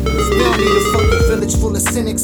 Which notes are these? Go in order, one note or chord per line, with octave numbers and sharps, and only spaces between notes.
A4
G#4
G4
F4
F#4
G4
G#4
G4
G#4
A4
A#4